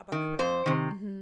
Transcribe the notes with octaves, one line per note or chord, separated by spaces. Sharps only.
D#3
F2 C5
C3 D#3